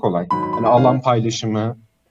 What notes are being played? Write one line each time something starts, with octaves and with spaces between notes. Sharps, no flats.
G#2 D#3 F#3 B5
B5
B5
G#5
D#3 G#3 C#4 F5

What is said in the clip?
kolay. Hani alan paylaşımı